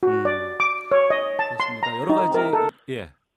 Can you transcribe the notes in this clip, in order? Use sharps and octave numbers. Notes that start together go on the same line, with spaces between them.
F#4
D5
D6
C#5
D#5
A5
C6
A#5
D#4
A#4
A4